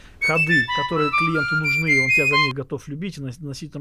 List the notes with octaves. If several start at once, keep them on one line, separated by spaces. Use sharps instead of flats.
C#7
E7
A6
B5
E6
D6
F6
D7
C7
D#7
C6